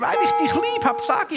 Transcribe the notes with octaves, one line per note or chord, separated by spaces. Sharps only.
A#4 G#5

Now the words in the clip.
weil ich dich lieb habe, sage